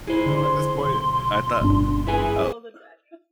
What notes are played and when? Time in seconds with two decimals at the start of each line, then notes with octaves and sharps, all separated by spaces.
0.07 E4 G#4 C5
0.26 D3 C6
0.78 B1
1.61 G1 D4
2.07 E4 G#4 B4 G#5